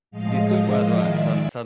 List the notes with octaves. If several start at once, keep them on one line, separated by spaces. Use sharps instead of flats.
A2 F3 G#3 D#5 F5
D#5 F5
D#3 G#3 D5 E5